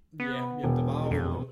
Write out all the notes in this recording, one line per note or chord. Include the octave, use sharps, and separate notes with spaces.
B3
E1
F2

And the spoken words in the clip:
ja, jamen, der var jo...